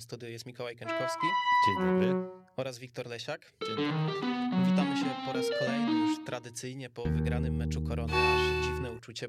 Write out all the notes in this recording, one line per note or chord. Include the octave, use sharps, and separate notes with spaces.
E4
B5
F#3
A4
D3
D#3
G4
B3
F#3
C#4
C4
A#4
D5
A#3
D#4
D#2
F#4 A5